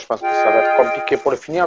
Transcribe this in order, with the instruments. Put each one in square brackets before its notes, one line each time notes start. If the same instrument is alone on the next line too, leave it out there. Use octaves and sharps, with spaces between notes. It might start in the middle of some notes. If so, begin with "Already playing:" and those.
[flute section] F4 G#4 D#5 G5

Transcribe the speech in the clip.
Je pense que ça va être compliqué pour le finir.